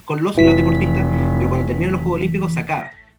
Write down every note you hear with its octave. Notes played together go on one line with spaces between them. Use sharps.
F1 E3 B6